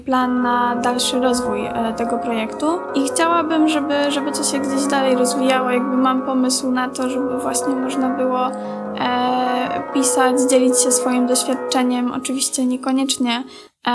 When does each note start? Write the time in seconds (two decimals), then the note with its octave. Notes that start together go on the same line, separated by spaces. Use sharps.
0.21 G#2 B3
0.37 B3
0.42 G#2
0.52 B3
0.63 F#3 A#3
0.83 G#3 B3
0.98 B2 B3
1.13 A#3
1.24 G#3 B3
1.44 F3 B3
1.60 G#3 C#4
1.75 D#4
1.86 F3
1.91 F4
2.06 G#2 D#4
2.21 C#4
2.27 F#3
2.38 D#4
2.47 G#2
2.52 D#4
2.68 F#3 C#4
2.88 G#2 B3
3.09 G#2 B3
3.30 F#2 C#4
3.50 C#3 F4
3.71 F#2 G#4
3.91 G#2 A#4
4.06 G#4
4.12 F#3
4.20 A#4
4.33 G#2
4.53 F#2 A#4
4.68 D#4
4.74 G#3
4.84 C#4
4.95 F3 B3
5.15 F#3 C#4
5.30 C#4
5.35 G#2
5.46 B3
5.56 G#2 B3
5.76 F#3 C#4
5.97 G#2
6.18 G#2
6.38 F#3
6.58 F#2
6.79 F#2
6.99 F#2 B3
7.15 B3
7.21 F#2
7.31 A#3
7.40 F#2
7.46 B3
7.61 D#3 B3
7.77 D#4
7.82 G#2
7.92 F4
8.03 G#2
8.08 F#4
8.23 G#2
8.44 G#3
8.64 D#3
8.85 F#2
9.06 F#2
9.26 F3
9.46 F#3 F#4
9.62 F4
9.67 F#3
9.78 D#4
9.88 B2 C#4
10.08 B2
10.29 G#3
10.50 B2
10.70 G#3 B3
10.86 G#3 D#4
11.01 F4
11.11 G#3
11.16 F#4
11.31 G#3 G#4
11.52 B2 A#4